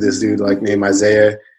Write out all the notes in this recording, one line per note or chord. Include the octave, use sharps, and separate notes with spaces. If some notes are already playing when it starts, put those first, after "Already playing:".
C4
C4
D4
G4
D4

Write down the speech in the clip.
This dude like named Isaiah,